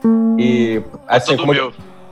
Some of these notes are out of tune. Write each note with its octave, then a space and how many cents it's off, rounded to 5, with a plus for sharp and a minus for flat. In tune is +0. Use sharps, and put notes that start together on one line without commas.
A3 +45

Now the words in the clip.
E assim, como, meu.